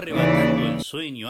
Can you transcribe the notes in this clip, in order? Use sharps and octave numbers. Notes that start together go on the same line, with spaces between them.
D#2 C#3 E3 D5